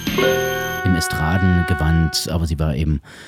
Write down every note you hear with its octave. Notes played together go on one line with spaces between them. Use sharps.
F#4 G4 C5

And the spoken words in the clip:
Im Estradengewand, aber sie war eben